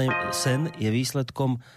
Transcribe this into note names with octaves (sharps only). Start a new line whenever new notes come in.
F3 D#5